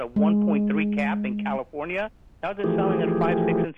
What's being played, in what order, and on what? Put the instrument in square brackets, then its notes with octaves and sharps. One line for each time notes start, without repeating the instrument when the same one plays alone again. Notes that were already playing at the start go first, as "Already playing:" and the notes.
[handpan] G#3
[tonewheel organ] E3 F3 A3 G4 G#4